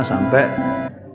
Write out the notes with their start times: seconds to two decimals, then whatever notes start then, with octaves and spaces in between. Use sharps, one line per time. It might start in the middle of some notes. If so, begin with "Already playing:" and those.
Already playing: A3 E4 B4 F5
0.13 C4
0.35 E4 B4 F5
0.58 C4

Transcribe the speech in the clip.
Sampai